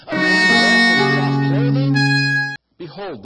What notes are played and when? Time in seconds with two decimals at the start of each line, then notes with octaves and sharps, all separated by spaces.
0.12 F#3 D#4 F#4
0.50 A#3 G#4
0.97 C#3 G4 G#4
1.95 G#5